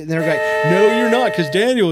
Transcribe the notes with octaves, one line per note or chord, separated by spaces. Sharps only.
A4 D#5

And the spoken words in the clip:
and they're like, "No, you're not, because Daniel